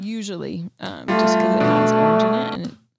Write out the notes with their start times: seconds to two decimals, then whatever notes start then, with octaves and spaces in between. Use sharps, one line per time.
1.08 G3 A3 F4
1.60 B2 D4